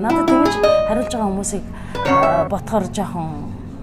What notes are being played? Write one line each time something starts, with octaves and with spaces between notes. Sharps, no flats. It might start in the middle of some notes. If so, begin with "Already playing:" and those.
Already playing: F#3
E4
E4
G#4
D#5
B4
D#3 F#3 C#4 C#5
E5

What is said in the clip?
Надад тэгэж хариулж байгаа хүмүүсийг ботхоор жоохон